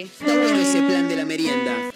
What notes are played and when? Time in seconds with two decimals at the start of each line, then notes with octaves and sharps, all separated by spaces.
0.22 D4
0.53 C#4
1.46 B3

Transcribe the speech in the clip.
Está bueno ese plan de la merienda.